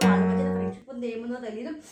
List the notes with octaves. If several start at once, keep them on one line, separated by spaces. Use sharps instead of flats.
F#2